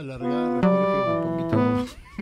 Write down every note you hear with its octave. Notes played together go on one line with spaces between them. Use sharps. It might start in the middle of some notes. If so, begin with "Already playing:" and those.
B3 F4
F#3 G3 D5
E3
A2 B3